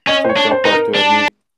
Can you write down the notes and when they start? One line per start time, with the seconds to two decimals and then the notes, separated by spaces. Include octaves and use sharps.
0.07 C#4 D#5
0.24 C5
0.29 C#5
0.37 D4
0.51 C5
0.65 D#4 B4
0.72 A#4
0.94 D4